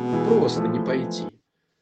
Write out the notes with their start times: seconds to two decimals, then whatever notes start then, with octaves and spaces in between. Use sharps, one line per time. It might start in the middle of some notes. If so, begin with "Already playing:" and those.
Already playing: B2 G#3 B3
0.13 E3 G#3
0.56 F3 A3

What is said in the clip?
просто не пойти.